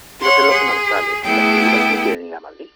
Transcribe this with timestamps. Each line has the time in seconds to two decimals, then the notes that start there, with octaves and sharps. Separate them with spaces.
0.21 C#5 F#5 C6
0.51 G#4
1.23 A3 B3 E4 G#4 G5